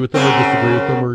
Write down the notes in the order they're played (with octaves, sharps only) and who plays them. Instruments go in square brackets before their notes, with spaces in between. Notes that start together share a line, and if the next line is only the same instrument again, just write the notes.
[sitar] F#2 C#3 C4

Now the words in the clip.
with them or disagree with them or